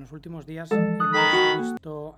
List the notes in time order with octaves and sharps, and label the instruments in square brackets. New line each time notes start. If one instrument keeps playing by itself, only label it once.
[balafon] E3 F3 G#3 [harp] A4
[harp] D#6 F#6
[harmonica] D#3 B5 [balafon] A4 A#5
[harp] F#4
[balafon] A#3